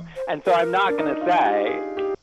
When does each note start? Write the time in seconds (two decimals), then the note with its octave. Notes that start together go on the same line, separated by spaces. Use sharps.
0.16 C5
0.46 A#4
0.89 D4
0.98 D#4
1.21 F4
1.44 G4
1.67 G#4
1.97 G4